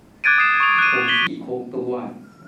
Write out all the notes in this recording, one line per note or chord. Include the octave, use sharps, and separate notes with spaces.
D6 F#6 G#6 A6 D7 D#7
D#6 C7 E7
C#6 D#7 F7
F#6 D#7
G#6 B6 F#7 G7